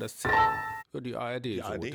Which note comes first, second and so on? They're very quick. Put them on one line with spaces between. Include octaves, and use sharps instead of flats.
A6 A#6 A5 E6